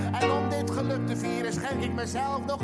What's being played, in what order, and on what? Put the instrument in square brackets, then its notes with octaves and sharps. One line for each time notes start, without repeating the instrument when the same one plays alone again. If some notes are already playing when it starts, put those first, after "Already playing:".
[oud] D4 F#4 A#4